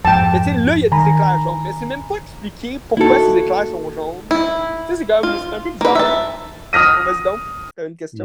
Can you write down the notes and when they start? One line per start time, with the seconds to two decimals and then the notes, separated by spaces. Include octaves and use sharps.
0.05 F2 G#2 G5 A5
0.92 D#3 G#5 A#5 B5
2.97 A#3 D#4 E4 F#4 A4
4.31 E4
5.23 F4
5.81 A#3 B4
5.95 E5 A5
6.73 D#6 F6 A#6 D#7